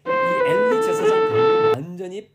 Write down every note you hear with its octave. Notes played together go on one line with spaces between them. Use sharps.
C5
B4
A4
A4
A4